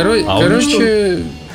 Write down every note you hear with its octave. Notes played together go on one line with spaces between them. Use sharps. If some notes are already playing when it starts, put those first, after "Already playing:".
Already playing: D#4
D4